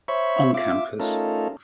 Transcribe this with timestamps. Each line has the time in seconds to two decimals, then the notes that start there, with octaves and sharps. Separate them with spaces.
0.08 C5 C#5 E5 B5 C#6
0.54 F4 E5 D6
1.00 A3 C#4 D#4 F4 A4 A#4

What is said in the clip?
on campus,